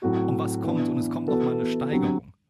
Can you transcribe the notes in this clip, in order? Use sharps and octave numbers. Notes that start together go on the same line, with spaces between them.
A2 F#3 C4 F#4
E3 B3 D4
E3 B3 F#4 A4
D3 F#3 C4 G4